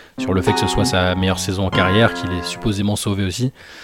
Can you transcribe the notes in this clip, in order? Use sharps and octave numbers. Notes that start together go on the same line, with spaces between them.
C3
F#3 F#4 G#4
F#2
F2 C6 F6 G#6